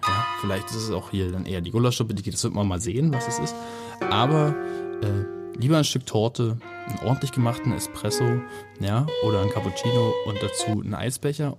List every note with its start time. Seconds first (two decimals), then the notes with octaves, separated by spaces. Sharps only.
0.03 F4 B5 D#6
3.13 A#3
4.01 F#3 F4 G4
6.60 F4
7.37 D#4 C5
7.71 D4
8.07 B3 G#4
9.08 B4
9.55 C#4
9.83 B4
10.36 C5
10.59 F4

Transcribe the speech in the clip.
Ja, vielleicht ist es auch hier dann eher die Gulaschsuppe, die, das wird man mal sehen, was es ist. Aber äh, lieber ein Stück Torte, einen ordentlich gemachten Espresso, ja, oder ein Cappuccino und dazu einen Eisbecher.